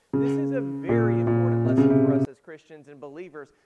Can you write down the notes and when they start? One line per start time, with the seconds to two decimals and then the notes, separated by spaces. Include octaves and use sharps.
0.13 C#3
0.89 A#2
1.27 A#2
1.65 C3
1.78 C#3
1.90 C3